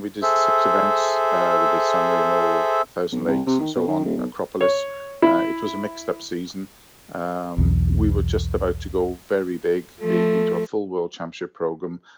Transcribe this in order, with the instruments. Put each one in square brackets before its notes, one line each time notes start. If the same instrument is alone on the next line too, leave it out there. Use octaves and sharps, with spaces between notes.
[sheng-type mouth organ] G#4 A4 C5 E5
[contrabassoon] B1
C2
C3
D#3
B2
D#3
D#1
B1
[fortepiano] C#5
E4
[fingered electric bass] B1 E2
[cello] F3 A3 [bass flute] A4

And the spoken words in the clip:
We did six events. we did San Remo, Thousand Lakes, and so on. Acropolis. it was a mixed-up season. Um, we were just about to go very big into a full world championship program,